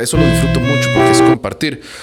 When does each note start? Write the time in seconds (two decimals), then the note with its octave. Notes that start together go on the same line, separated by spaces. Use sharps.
0.15 B1 E3 E4 C5
0.63 B2 C#5
0.97 E4 G4